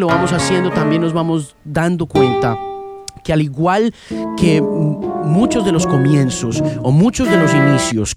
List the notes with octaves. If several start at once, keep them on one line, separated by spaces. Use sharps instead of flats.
F#1 B1 C#3 F3 F6
G#3 A#3 C#4 A#4
A3 D4 D#5
G4
A3 E4
G3 G#3 D4
F4 F#4
D#4 E4
F3 F#3 F#4 C#5
A#2 D3 D#4
F3 G3 E4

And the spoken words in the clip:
lo vamos haciendo, también nos vamos dando cuenta que al igual que mm, muchos de los comienzos o muchos de los inicios